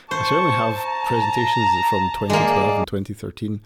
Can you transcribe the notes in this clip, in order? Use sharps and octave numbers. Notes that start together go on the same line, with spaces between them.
C5 A5 C#6
A#5
G#3 A#3 D5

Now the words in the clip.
I certainly have presentations from 2012 and 2013.